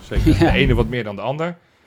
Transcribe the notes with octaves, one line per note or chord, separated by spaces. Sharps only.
G#1
G2
F#3
F#1
D3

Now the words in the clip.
Zeker. De ene wat meer dan de ander.